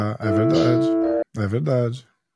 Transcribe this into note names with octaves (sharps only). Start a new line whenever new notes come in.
E4 A4 E5
F4 A#4 D5 F5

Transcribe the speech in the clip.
É, é verdade. É verdade.